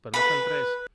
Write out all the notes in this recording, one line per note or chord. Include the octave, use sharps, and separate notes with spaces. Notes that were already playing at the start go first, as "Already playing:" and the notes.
B4 B5